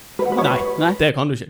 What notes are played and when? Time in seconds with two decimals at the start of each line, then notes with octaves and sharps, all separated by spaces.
0.19 B4
0.25 F#5
0.32 B4
0.38 C#5
0.45 B4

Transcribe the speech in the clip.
Nei, Nei? det kan du ikke.